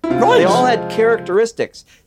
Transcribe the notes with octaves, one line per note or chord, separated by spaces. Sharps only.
E4
C3 F4
G#3
F3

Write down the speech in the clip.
Right. They all had characteristics,